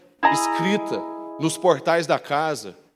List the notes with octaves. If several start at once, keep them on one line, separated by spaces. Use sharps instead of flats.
E4 G#4 D#5 A#5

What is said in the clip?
escrita nos portais da casa,